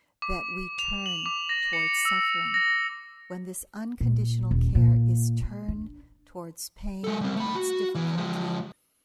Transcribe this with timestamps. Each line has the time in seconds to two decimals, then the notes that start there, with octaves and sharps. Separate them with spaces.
0.22 D6
0.79 F7
1.06 F#7
1.26 D6
1.49 A#6
1.73 C#7
2.05 E6
2.54 A#6
4.01 A#2
4.51 D#1
4.75 A#2
5.68 D4
7.04 G#3 A4
7.21 G3 C4
7.36 A3 B5
7.55 F#4
7.95 E2 E3
8.18 F3 G#3